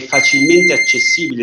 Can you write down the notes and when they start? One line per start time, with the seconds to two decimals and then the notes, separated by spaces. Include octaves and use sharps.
0.12 C7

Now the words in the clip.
facilmente accessibile